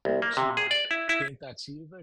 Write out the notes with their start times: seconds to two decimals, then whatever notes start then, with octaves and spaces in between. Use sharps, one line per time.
0.05 C2
0.22 A#3
0.37 C3
0.57 G#4
0.71 D5
0.91 E4
1.09 E4